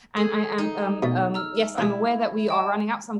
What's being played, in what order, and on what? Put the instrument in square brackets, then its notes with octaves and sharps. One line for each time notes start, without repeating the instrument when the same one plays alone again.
[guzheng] G#4 [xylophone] A4
[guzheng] D#4
[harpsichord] B2 A3 [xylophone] D5
[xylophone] A#5 E6 F6
[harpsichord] A#3 G#4 [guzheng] E4
[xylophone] D#5 G5 A5